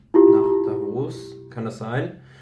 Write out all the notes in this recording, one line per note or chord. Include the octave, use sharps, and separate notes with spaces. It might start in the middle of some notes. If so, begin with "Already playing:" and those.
E4 F4 G4